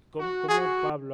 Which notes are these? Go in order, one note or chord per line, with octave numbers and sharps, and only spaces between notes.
F#4
F#4 G#4